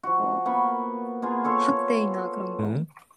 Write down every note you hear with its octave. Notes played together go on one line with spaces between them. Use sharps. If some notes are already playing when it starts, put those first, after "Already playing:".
F3 F#4
A#3 B3 B5 C#6
A#3 B3 F4 G#4
F4 A4 C#5 F5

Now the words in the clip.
뭐 학대나 그런 거. 음.